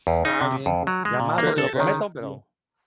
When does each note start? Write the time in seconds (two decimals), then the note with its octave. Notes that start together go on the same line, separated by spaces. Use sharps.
0.07 E2
0.25 D#4
0.41 C3
0.66 F2
0.87 F#3
1.05 G#3
1.20 A#2
1.38 A#3
1.58 A4
1.80 D#3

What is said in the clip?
ah, bien. Eso sí. Ya más no Espero te lo prometo, pero